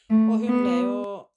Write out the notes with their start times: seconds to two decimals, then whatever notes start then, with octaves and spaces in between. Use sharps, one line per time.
0.10 A3
0.49 B3